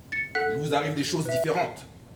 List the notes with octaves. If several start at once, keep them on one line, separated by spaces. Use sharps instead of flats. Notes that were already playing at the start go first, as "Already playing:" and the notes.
A6 C#7
A4 F#5 F#6 B6
B4 E5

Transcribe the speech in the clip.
Il vous arrive des choses différentes.